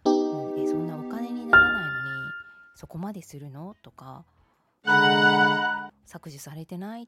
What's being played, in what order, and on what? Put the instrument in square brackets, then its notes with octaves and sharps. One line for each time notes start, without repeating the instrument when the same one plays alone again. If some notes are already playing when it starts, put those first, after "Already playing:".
[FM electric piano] B3 D#4 G4
[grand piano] F6 [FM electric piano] A6
[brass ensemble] D3 G#3 [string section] F#5 [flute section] A#5 B5 [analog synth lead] F#6